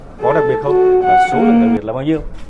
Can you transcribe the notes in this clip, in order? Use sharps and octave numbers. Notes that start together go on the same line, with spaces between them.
A4
F#4
F#5
A#3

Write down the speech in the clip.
có đặc biệt không và số lượng đặc biệt là bao nhiêu.